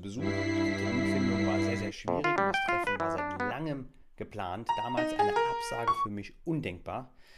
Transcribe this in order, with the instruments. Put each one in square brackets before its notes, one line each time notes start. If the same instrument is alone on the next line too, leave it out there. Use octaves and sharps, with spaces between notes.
[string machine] G2 E4 B6 C7
[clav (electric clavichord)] F2
F4
G3
G5
F4
B4
E3
D4
B3
[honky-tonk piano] A#5
D#4
G#4
A#4
C#6